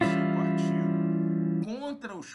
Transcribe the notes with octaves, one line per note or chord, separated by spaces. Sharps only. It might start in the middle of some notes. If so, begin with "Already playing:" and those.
E3 G3 A3 C#4 E4 F4